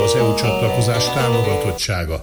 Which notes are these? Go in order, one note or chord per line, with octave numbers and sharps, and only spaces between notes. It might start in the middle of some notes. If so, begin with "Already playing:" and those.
Already playing: A#2 A#3
G#3
F#3
B2
B2 D4
B3
B2 A#3
B3
D3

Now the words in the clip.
az EU csatlakozás támogatottsága.